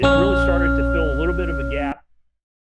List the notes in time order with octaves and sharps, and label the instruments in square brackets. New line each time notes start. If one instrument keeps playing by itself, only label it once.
[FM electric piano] A#1 C#4 C#5 F6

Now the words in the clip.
It really started to fill a little bit of a gap.